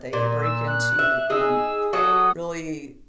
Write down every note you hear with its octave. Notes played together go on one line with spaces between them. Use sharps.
A#2
E6
F#6
E5
D#4 G#4 E6
F#3 F#4 A4 D#6